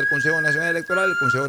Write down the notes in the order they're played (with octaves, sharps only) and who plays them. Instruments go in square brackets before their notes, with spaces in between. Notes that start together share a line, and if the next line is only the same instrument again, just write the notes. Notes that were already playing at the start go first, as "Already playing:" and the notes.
Already playing: [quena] G#6
F6